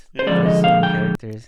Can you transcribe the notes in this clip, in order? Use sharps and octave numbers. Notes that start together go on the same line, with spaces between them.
C5
D3 F3 G#3 D5
D#5
F5
G5